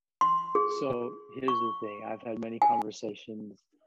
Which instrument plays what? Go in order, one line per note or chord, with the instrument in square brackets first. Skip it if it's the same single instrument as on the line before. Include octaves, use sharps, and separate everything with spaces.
[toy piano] C6
G#4
C#6
G#5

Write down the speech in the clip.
So here's the thing: I've had many conversations